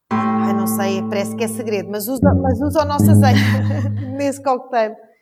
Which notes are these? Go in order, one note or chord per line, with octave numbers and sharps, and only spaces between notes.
A2 G4 C6
F#2
G#2